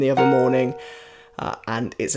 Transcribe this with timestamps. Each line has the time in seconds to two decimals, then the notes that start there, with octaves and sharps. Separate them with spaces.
0.17 A#4 F#5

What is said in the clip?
the other morning. Uh, and it's